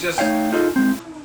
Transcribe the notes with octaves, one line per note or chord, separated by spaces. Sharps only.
A3 D#4 C#5 F5 G5
D#4 F4 G#4 A4 D#5
G#3 C4